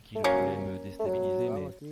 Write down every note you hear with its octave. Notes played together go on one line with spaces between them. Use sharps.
A3
F#3 A#3 C#4
A3
F#3